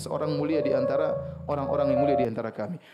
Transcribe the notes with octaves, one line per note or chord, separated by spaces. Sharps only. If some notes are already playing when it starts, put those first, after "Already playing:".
Already playing: F#2 D#3 G3
C5
B4
D5
C#5
C5
C#5
E2 C#3 E3 G3
C#5
D5
D5
F5
E5